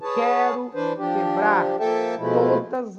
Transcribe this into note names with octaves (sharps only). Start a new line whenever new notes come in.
G#4 B4 C#5 A5
E3 D4 B4 C5
F3 D4 G4
F3 A#3 A4 E5 G5 A5
B2 F3 G#3 A3 E4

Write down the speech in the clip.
quero quebrar todas